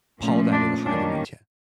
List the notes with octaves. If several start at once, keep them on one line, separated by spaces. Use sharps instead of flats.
A#2 F3 A3 C#4
D4
D#3 G3 A#3 C#4 D4